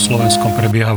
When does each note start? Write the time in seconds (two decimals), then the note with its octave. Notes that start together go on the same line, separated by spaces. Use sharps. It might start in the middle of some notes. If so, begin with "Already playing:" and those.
Already playing: G#2
0.19 F4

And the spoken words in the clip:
Slovenskom prebieha